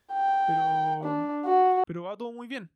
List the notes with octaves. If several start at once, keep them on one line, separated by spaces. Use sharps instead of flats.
G5
D4
F#4